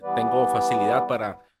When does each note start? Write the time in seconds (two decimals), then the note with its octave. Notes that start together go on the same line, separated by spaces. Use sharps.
0.03 E3 G3 B3 B4 D5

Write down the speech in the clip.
Tengo facilidad para,